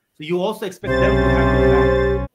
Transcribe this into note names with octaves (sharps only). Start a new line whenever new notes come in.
B1 C3 C#4 G4 C5 A6